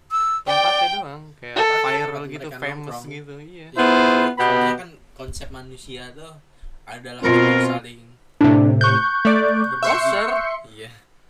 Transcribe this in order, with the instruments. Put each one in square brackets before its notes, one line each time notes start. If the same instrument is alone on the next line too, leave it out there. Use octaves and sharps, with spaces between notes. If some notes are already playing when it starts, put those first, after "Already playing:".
[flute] E6
[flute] D5 [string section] G5
[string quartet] A4
[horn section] B3 E4 F4 G#4 C5
B2 B3 G4 D#5 B5
[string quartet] B2 [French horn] C4 [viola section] F4 [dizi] A#4
[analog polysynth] A2 C3 [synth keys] D4
[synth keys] C#6 F#6 G6
[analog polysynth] A3 D5
E5 C6 C#7